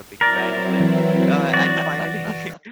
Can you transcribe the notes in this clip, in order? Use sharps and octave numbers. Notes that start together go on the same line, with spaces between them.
F#3 C4 E4 A#4 D5
E3
F#4 D5